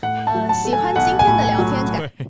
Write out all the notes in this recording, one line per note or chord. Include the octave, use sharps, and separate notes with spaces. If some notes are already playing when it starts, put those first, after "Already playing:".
A2 F#5
A5
F#3
A5
A3
G#5
B1 F#5
G#5
A2
G#5
F#3